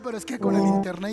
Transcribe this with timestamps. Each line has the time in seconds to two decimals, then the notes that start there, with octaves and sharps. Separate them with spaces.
0.40 A2 E3 G3